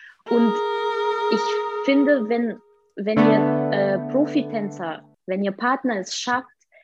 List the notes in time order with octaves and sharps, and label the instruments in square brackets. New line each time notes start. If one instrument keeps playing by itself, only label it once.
[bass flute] G#4 [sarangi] A#4
[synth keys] D3 A3 B3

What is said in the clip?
Und ich finde, wenn, wenn ihr äh, Profitänzer, wenn ihr Partner es schafft,